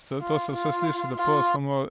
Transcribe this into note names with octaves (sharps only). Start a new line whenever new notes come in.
F4
F4
F4